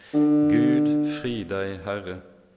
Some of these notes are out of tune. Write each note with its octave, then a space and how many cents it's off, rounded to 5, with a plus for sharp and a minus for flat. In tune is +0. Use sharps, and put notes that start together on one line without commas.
D3 +25